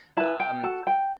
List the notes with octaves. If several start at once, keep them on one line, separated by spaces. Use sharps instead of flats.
E4 B4 A5
G5
F#4 A4 A5
G5